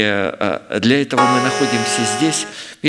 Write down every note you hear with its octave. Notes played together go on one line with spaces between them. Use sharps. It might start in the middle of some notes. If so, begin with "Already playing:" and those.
G#3 F#4 G#4 A#4 C#5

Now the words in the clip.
э, для этого мы находимся здесь. И